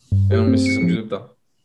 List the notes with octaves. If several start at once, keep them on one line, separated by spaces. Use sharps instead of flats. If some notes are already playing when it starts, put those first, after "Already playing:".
G2
G4
C4
C#7
F3